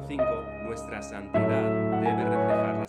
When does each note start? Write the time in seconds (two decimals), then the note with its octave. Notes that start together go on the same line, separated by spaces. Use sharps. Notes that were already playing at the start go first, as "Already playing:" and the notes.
Already playing: C#2 C#3 G#3
0.19 D#5
1.34 A2 F#3 A3 E5
1.92 F#5
2.06 G#5
2.21 B4
2.35 C#5
2.50 D#5